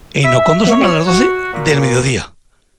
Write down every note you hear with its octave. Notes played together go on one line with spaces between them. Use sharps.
E5
C#5
F#4
A#2